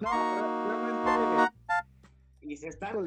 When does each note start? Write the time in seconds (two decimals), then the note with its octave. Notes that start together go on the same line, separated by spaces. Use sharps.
0.05 C6
0.12 A#3 D#4 F#4 A#5 C#6
1.06 A5 C6
1.37 F#5 A#5
1.69 F5 A5